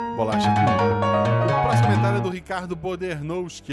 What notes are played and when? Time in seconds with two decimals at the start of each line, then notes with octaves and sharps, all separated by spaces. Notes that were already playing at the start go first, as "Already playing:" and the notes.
Already playing: A#3 A#5
0.32 G#3 G#5
0.43 G#2 G#5
0.56 G#2 F#5
0.67 F#2 C#5
0.79 G#2 A#4
0.91 A#4
1.02 C#5
1.13 D#5
1.25 A#2 C#5
1.41 D#5
1.48 C#3 G#5
1.57 F#5
1.72 A#2 G#5
1.83 G#2
1.95 A#2 G#5